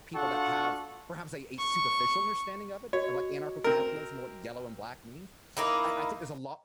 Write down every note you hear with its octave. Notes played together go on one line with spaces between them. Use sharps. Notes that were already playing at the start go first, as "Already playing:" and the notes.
D4 F4 F#4 A4 F#5 C#6
C#6
F#4 C#5 D#5
C4 A#4
A#3 D#4 E4